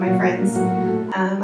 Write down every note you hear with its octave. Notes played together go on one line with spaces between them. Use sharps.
F4
A#2 F#3 F#4
A#2
A#3
A2 F#3 F#4
A2
A3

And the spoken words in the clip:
my friends. Um,